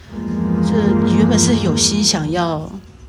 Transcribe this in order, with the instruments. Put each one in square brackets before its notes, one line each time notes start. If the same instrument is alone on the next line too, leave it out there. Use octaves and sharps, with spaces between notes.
[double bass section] E2 G2 F3 G#3 A#3